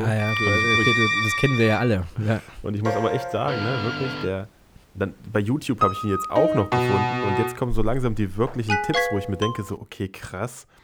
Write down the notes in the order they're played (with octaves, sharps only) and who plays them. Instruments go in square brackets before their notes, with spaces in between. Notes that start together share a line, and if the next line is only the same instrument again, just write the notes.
[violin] D6 A#6
[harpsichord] F3 [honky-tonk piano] A#4 C5 C#5
[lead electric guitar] D3 B3 [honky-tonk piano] B4 [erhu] F6
[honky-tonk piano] D#6
D#4
B2
[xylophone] G#4 G#5 F#6 B6
B4 F5 C#6 G#6 B6
C6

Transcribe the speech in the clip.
Ah ja, du, ich, okay, ich, du, das kennen wir ja alle. Ja. Und ich muss aber echt sagen, ne, wirklich, der, dann bei YouTube habe ich ihn jetzt auch noch gefunden und jetzt kommen so langsam die wirklichen Tipps, wo ich mir denke, so, okay, krass.